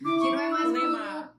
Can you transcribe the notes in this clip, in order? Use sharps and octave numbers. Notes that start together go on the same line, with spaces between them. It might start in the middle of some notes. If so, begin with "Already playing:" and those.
E4 D6
C#6
E6
E6